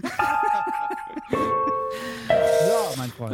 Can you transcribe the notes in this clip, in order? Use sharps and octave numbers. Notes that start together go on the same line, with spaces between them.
G#5 A5 D#6 F6
A4 C5 C#6
A#4 C5 D#5 E5